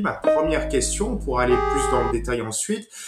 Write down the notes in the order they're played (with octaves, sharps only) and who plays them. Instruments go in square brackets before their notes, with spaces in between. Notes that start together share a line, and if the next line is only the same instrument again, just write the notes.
[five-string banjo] D#4 D#5
[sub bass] G#1
[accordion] G4 G#4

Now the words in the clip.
Ma première question, pour aller plus dans le détail ensuite,